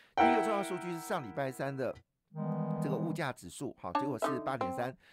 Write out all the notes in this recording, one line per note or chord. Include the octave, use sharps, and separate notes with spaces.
E4 A#4 F#5 G5
D#3 E3 G3 G#3 B3
D4 C#5 A5
D3 D#4 E5
C4